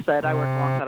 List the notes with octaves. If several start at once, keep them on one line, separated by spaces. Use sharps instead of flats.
C3